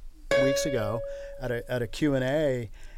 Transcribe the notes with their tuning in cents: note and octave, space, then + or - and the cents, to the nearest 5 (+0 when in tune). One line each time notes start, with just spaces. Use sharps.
C#5 +15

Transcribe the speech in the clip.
weeks ago at a at a Q&A